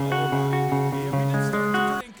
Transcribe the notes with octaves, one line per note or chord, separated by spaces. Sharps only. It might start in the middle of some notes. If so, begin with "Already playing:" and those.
Already playing: C#3
F#4
C#3
F#4
C#3
C#3
C#3
G#3
G#3
F#4